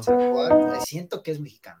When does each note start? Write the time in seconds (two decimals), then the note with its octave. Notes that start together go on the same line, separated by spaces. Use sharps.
0.07 B3
0.50 D#4